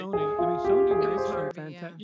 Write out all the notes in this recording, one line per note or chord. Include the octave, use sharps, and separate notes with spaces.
G#4
F4
G4
G#4
C5
C5